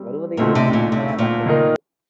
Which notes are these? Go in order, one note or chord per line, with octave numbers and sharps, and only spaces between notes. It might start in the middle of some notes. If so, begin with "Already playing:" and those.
Already playing: G3 C4
D2 A#2 D3 A3 C4 D#4
C3
A#2
C3
A#2
D#3 A#3 D#4 A#4